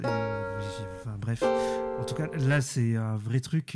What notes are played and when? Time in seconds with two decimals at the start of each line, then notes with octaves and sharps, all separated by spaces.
0.04 C#4 A#4
1.42 A#3 G4 A4 C5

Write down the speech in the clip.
Et, euh, Enfin bref. En tout cas, là c'est un vrai truc.